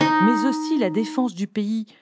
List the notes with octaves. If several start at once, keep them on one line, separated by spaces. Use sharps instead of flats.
D#4